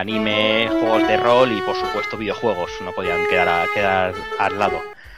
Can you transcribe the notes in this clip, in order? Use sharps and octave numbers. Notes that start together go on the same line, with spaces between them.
A3
C4
C4
C#4
E4
F#4
E4
F#4
A4
G#4
A4
G#4
A4
A4
G#4
F#4
G#4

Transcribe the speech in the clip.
anime, juegos de rol y por supuesto videojuegos. No podían quedar, a- quedar al lado.